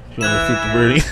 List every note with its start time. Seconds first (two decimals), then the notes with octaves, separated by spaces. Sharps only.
0.21 E3 E5 F#6 G#6 E7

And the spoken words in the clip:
If you want to flip the birdie?